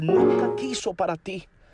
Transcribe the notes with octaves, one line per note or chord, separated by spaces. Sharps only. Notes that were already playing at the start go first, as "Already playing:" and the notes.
F#4
A#2 F#3 A#3 G#4